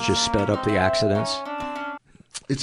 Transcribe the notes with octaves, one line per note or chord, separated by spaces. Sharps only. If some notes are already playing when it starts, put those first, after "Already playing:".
Already playing: A#3
D4
C#4
C#4
C4 D#4
E4
C#4 D#4
C#4 D4
C4
C#4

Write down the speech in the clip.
just sped up the accidents. It's